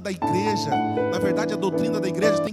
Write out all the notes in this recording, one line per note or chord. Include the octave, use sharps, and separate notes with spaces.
A2 A3 D4 A5
A5
A2 A3 D4 F#5
B4
E3 B3 D4
E3 B3 D4
E3 D4 D5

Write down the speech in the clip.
da igreja, Na verdade, a doutrina da igreja tem